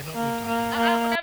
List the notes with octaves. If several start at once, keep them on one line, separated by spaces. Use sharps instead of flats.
A#3
A#3
A#3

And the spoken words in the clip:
are not going to agree. Ah, ah, kuna